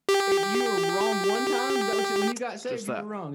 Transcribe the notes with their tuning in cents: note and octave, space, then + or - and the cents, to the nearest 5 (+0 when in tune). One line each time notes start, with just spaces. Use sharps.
G4 +5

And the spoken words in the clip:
You were wrong one time. Is that what you? When you got saved, you were wrong.